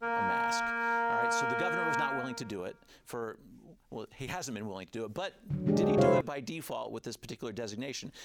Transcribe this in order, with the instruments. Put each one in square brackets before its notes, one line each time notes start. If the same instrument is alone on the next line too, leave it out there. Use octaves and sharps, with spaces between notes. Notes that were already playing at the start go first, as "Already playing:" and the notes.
[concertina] A#3 A#4
[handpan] D3 F#3
E3 G#3 D4 G4 G#4
F#4
C3 G3 E4 C5 C#5 F5